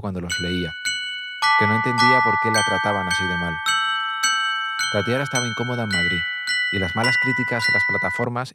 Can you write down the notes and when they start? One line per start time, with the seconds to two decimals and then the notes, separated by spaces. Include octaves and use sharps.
0.30 F#6 C#7 F#7
0.85 F#6 C#7 F#7
1.42 A5 D6 F#6 B6
1.98 A5 D6 F#6 B6
2.54 G6 C#7 G7
3.11 G6 C#7 G7
3.66 E6 G6 C#7 F#7
4.23 E6 G6 C#7 F#7
4.79 F#6 C#7 G7
5.35 F#6 C#7 G7
5.91 F#6 B6 F#7
6.47 F#6 B6 F#7
7.04 B5 F#6 B6
7.59 B5 F#6 B6